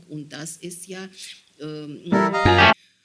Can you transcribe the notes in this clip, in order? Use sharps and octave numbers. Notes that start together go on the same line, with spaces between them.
G3 E4 A4 A#4
D#5 F5 A#5
F#2 F4 G#5 F7
A3 C#4 G4